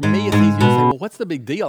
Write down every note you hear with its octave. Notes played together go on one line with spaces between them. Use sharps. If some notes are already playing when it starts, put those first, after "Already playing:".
G#2
G#2
B2